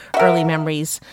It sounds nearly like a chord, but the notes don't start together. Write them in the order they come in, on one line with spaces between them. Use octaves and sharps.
F#4 E5 A#4